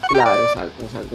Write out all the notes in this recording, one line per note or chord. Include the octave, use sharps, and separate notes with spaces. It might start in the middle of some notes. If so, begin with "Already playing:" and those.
F#5
C#6
G4
A#5
D5